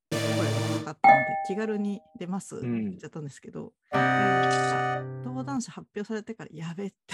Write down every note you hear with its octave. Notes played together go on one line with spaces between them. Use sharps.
A2 D#3 D5
D#5 G5
G2 C3 D5 D#5 F#5